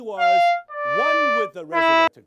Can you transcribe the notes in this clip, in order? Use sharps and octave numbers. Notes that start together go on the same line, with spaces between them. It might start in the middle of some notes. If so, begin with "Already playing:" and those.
F5
D5
E4